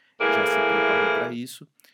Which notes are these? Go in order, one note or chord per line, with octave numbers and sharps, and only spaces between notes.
A2 E3 A#3 G#4